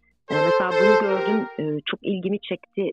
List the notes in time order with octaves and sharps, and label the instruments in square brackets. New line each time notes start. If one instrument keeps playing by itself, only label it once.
[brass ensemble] A4 C5
A4 C5
G4 A#4